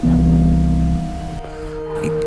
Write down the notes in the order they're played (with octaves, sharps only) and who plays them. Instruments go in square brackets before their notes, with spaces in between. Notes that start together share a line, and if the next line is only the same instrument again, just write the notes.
[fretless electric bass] C2 E3 B3